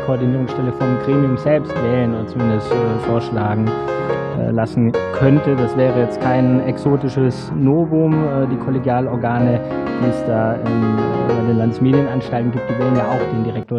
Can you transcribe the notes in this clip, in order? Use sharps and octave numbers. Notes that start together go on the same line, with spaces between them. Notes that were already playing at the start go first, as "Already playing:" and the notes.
Already playing: C#2 A#4 C#5
C3 D#3
C#2 F4 G#4
C#3 G#3 G#4 C5
D#2 G#4 C5
D#3 F#3
C#5
F2 G#4 C5
D#3 F#3
C#2 G#4 C5
G#4
C#3 G#3 F#4 A#4
C2 F4 G#4
A#2 F#3
C#2 F4 G#4
G#4 C5
C#3 F3 G#3
A#4 C#5
D#2
D#3 F#3
F#2 A#4 C#5
C5 D#5
F3 G#3
G#4 C5
C2 F4 G#4
C3 D#3 G#3 D#4 F#4
F2 C4 D#4
C#3 F3 G#3
C2
C3 F3 G#3
D#2
D#3 F#3
C2 A#3 C#4
A#2 F#3
F2
C#3 G#3
C#2 C4 D#4
C#3 G#3 C#4 F4
A#3 C#4
C#2 C4 D#4
C3 F#3
F#2 C#4 F4
F4 G#4
C#3 G#3 F4 G#4
F4 G#4
F#2 F#4 A#4
D#3 F#3
C2 A#4 C#5
A#2 G#3
C2 C5
C#5
G#4 C5
A#2 G#3
D#5
C#5
C5
D#2 F#4 A#4